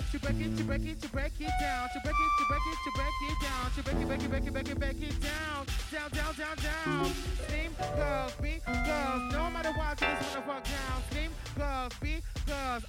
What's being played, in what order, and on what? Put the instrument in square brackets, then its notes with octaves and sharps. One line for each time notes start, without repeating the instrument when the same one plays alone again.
[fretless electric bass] A2
[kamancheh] F#5
D6
C6
[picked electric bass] E2 A2
[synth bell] F#6 D#7
G6 A6 C#7 D#7
G5
D#3 C#4 F4 C#6
C#4 D4 F#4 F5 G#5
[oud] C5 D#5
D3 E3 F#4
D3 C4
[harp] B3 [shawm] F5
[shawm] D#6
E4
A5
[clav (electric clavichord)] E2 F#3 G4 F5 A5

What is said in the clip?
To break it, to break it, to break it down. To break it, to break it, to break it down. To break it, break it, break it, break it, break it down. Down, down, down, down. Scream, girls, beat, girls. No matter what, you just wanna fuck down. Scream, girls, beat, girls.